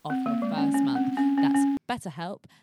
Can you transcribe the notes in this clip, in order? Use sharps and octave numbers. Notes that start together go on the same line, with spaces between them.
C4
A#3
G#3
C#4
C#4
C4
C#4
C#4
C#4